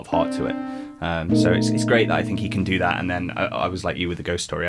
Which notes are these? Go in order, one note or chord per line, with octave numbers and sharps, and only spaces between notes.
C4 D4
A#2 A3 B3 D#4 A#4